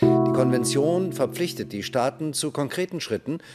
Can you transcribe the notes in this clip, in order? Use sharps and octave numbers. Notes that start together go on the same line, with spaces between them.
C3 A3 E4 F#4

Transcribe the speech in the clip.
Die Konvention verpflichtet die Staaten zu konkreten Schritten,